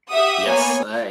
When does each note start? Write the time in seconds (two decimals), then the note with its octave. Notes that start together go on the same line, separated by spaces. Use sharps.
0.10 G4 E5 F#5 D#6
0.47 A#3 B3 C#5 G#5